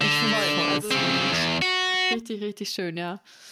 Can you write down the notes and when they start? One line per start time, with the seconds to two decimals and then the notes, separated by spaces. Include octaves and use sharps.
0.01 D3
0.91 C#3 C4
1.32 E2
1.62 F#4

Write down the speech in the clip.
Ich finde es voll Also, sweet. Richtig, richtig schön, ja.